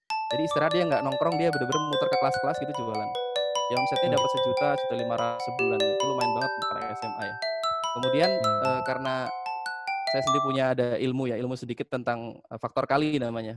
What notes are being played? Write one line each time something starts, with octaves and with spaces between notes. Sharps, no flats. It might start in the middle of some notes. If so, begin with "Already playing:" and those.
A5
D5
D6
D5
A5
D5
F#5
F#6
C6
C5
F#5
F#6
D5
B5
F#5
B4
D5
B5
G5
C5
B5
C5
G5
C5
D5
B5
F#5
G4
D5
B5
A5
G6
E6
F#5
A5
G6
E5
E6
B5
C5
E5
E6
A5
F#6
C6
F#5
A5
F#6
G5
E5
D6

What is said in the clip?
Jadi istirahat dia nggak nongkrong, dia bener-bener muter ke kelas-kelas gitu jualan. Ya omsetnya dapat sejuta, juta lima ratus sebulan. Itu lumayan banget untuk anak SMA ya. Kemudian eh, karena saya sendiri punya ada ilmu ya, ilmu sedikit tentang eh, faktor kali namanya.